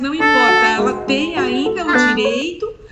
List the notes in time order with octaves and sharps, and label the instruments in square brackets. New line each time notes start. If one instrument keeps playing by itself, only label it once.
[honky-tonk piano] D4 [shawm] A4
[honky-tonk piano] F#4
G#3
G#3
F#4
A4
[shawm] F4
[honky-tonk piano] B3 [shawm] D4
[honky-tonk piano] C#5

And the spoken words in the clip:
não importa, ela tem ainda o direito